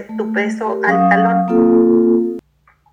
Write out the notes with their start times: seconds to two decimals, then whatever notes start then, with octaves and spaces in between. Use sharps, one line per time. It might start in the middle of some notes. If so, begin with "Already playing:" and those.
0.09 A3
0.66 G4 A#4
0.87 F#3 C#4 F5 G5 D#6
1.48 A#3 C4 F4 A4